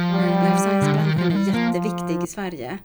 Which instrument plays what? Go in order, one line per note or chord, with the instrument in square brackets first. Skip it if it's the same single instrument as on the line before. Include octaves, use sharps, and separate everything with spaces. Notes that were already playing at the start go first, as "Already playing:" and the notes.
Already playing: [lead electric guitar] F3
[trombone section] G3
[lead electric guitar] D3
D3
D#3
F3
F3
G3
[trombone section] F3 [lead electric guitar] A#3